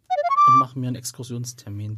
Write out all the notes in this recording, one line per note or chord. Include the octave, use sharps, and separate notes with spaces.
F#5
D5
F5
C#6
D6